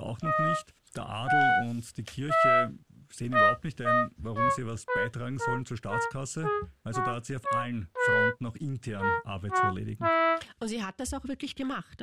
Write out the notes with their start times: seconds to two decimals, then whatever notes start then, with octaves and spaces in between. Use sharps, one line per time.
0.25 D#5
1.28 F#5
2.31 E5
3.35 D#5
3.86 D#5
4.37 C#5
4.89 B4
5.41 A#4
5.92 A#4
6.44 G#4
6.95 F#4
7.46 C#5
7.98 B4
9.01 A#4
9.52 F#4
10.04 E4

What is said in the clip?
auch noch nicht. Der Adel und die Kirche sehen überhaupt nicht ein, warum sie was beitragen sollen zur Staatskasse. Also da hat sie auf allen Fronten auch intern Arbeit zu erledigen. Und sie hat das auch wirklich gemacht.